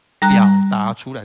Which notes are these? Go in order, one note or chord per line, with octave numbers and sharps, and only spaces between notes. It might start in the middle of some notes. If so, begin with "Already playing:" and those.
G3 A#5 F#6